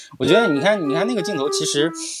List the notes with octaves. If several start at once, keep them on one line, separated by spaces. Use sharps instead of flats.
A#4
G#4
G4
G#4
G4
E4